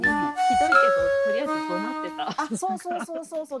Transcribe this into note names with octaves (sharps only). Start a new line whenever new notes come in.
D4 A6
F#5
C#5 E6 F6
D#4